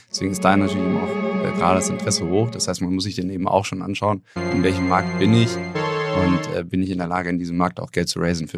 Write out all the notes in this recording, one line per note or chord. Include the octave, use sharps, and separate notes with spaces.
F#3 G3 A3 G#4 C#5
F#2 F3 C7
D#3 A4 C#5 C6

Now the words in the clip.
Deswegen ist da natürlich eben auch äh, gerade das Interesse hoch. Das heißt, man muss sich dann eben auch schon anschauen, in welchem Markt bin ich und äh, bin ich in der Lage, in diesem Markt auch Geld zu raisen für